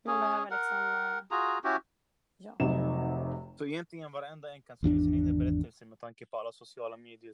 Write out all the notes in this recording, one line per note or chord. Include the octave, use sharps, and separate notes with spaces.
C#4 G#4
A#4 F#5
F4 F#4 G#4 A#5
C#4 E4 F#4 G4
F1 C3 F#3 D#4 E7
G#1 E2 C#4 D4